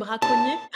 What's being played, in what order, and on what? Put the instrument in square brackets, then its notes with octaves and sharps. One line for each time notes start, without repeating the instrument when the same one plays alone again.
[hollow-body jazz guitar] A5